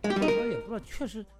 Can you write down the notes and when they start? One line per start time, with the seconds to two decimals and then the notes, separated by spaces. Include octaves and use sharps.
0.04 G#3
0.10 G4
0.16 G3
0.22 D#4
0.28 A#4